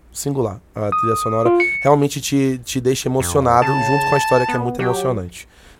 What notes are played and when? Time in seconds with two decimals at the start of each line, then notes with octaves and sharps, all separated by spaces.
0.92 D#6
1.46 F4
1.60 C#7
3.20 F2
3.62 C#3 A5
4.48 B3
4.79 F#3 G4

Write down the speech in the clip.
Singular. A trilha sonora realmente te, te deixa emocionado, junto com a história que é muito emocionante.